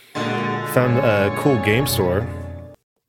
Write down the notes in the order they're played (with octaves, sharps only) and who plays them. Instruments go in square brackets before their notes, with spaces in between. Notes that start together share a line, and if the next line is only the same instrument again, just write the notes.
[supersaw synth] A#2 G#3 A6 [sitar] D3 [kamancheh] F#4
[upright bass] F#2 [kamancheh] C#5 G#5
[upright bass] F2 B2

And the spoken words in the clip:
found a cool game store,